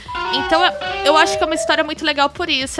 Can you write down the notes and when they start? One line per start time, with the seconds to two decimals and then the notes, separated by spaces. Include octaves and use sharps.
0.08 B5
0.15 F4
0.25 F#4 A#5
0.36 G#5
0.47 G5
0.58 D5
0.74 C#5
0.82 F#4
0.91 G4
1.23 D#5
1.56 E5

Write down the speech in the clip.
Então eu, eu acho que é uma história muito legal por isso.